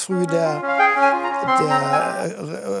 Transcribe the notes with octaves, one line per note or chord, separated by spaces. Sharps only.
C#4
C#4
F4
C#4
F5
G#4 G5
C#4
G#5
F4
A#5
C#4
C4 C6
C4
A#5
C4
G#5
G4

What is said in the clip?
früh der, der